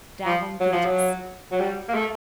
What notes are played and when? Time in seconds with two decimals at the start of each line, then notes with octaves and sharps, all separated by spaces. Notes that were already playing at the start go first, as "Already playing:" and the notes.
0.25 F3
0.60 F#3
0.72 F3
0.85 F#3
1.52 F#3
1.59 G3
1.88 A#3
1.94 A3